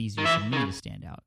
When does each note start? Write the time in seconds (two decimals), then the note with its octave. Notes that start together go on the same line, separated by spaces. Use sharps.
0.18 D#3
0.25 E3 E5
0.53 D#3
0.57 C#3